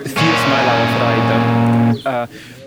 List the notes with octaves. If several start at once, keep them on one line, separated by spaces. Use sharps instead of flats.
A#2 C#4